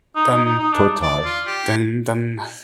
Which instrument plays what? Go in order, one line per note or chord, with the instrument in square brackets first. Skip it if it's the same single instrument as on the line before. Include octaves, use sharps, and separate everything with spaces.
[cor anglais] D#4
D#4
D#4
D#4
D4
[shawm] D5
F4
G4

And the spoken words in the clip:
dann, Total. dann, dann